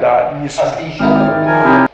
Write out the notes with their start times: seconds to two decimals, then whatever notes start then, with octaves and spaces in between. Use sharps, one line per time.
0.99 G#1 G3 D#4 E4 F6
1.15 D5
1.28 D#3
1.46 F3 A#4 G#5
1.64 C3 D#4 E4 G4 C#5